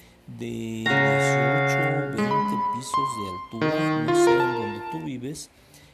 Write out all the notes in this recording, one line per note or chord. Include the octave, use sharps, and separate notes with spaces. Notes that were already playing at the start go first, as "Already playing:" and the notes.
C#3 F#4 F5 A#5
G#3
B5
C6
D#3
F4
A#4
A5